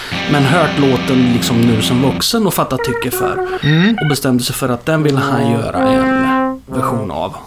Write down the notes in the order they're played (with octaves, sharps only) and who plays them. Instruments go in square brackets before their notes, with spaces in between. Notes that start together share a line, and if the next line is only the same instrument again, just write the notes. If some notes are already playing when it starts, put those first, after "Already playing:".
[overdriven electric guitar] F2 G3
[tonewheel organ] A#4
F#4
F#4
A#6
F#5
[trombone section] C#3
C4
C3